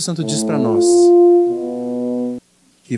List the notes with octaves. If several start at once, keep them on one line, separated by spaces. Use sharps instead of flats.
A2
F4
B2